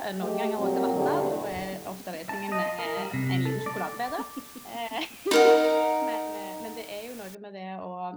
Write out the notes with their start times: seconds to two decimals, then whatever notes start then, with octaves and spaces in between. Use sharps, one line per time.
0.19 G#3 A3 G4
0.58 A#2 F#3 A#3 C4 G4
0.95 E2 G2 B2 D3
2.29 A5
2.52 D#5
2.79 A#4
2.97 G3
3.14 C3
3.45 A4
3.66 D5
5.31 D#4 A#4 F#5